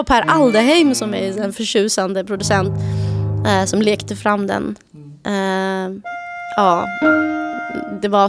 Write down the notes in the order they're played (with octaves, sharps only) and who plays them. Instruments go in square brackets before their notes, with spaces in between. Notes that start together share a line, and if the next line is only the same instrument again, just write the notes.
[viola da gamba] D#3
D5
A#2
[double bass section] D#2 G#2
[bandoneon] F5
[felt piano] D#4 F6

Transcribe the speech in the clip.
och Per Aldeheim som är en förtjusande producent eh, som lekte fram den. Eh, ja, det var